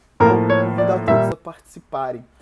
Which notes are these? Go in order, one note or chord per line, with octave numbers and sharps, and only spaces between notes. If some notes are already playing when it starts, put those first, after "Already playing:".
A2 F3 A#3 A#4
C#5
D5
A#2 G3 A#3 E5